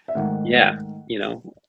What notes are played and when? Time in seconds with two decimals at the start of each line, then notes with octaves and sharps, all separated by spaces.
0.08 E5
0.15 G#2 D#3 A3 F#5